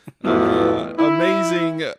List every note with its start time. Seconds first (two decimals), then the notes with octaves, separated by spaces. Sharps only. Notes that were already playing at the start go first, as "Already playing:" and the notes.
0.24 E2 G2 B2 F3 A3
0.98 E4